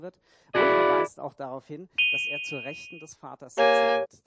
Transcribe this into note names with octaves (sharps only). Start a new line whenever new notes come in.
E4 F#4 G#4 D5
D#7 F7 G7
A#3 G4 C#5 G#5